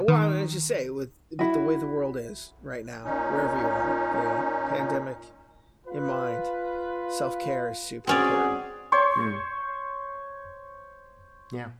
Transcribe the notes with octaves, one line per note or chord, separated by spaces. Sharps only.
D#3
E4 F#4
A#2 C#4 D#4
F4 B4
C4 C#4 F#4 G#4 D5
C5 C#5 C6 C#6